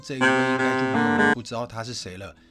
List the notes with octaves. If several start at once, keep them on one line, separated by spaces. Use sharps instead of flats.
C3 C4
C3
D3 A#3
D3 G#3